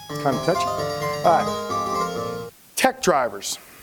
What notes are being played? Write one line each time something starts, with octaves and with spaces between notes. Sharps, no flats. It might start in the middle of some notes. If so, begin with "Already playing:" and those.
Already playing: G#5
D3
C3 G#5
G5
F4 F5
D#5
D3 A#5
A#5
D3 C6
A#5
G#3 G#5
G#4
G#3 A#4
F2 G4
G4
F2 C5
A#4
A#2